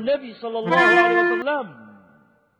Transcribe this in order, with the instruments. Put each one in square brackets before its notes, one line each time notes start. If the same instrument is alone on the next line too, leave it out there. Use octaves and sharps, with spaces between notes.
[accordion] F3
E4
F4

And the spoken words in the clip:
Nabi Shallallahu Alaihi Wasallam